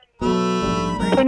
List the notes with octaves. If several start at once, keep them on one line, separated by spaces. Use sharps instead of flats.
B2 F#3 A3 B5
A#1 G#2 G3
B1 F3 G#3 A#4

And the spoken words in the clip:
Praise Can